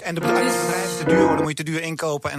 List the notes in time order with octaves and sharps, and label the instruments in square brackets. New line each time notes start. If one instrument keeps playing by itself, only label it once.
[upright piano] F3 A#3 F4
[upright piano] F#2 C#3 F3 G#3 D#4 [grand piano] B4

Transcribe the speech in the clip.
En, de, en als Dus- bedrijven te duur worden, moet je te duur inkopen en